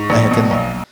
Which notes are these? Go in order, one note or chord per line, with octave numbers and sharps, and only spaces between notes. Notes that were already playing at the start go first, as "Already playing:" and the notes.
Already playing: G#2 C#6
A#1
B2
B1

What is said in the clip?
Jeg er helt inn.